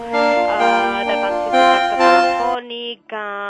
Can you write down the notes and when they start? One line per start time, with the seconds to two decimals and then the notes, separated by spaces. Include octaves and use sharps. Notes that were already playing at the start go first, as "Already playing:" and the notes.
Already playing: A#3
0.13 D4 F5
0.36 F4
0.59 A#3 G5
0.83 A#3
1.06 D4
1.29 F4
1.53 C4 G5
1.76 F4
1.99 F4 A5
2.23 C4